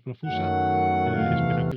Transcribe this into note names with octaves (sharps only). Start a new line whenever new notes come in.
F#2 D#3 F#3 A3 F#5
E2 C3 E3 A3 F5